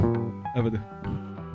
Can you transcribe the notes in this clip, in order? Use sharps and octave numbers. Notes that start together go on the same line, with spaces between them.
A#2
G#5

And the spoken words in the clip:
Apa tuh?